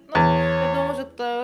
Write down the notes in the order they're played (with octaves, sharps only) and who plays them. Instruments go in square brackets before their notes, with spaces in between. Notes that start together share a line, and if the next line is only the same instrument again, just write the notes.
[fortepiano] E2 [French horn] C#5